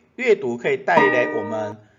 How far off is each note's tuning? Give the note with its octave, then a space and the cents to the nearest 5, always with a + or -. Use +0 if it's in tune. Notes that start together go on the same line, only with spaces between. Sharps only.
D#4 -40 A#4 +0 A#5 +45